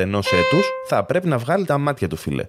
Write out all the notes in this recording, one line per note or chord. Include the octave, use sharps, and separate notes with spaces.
C5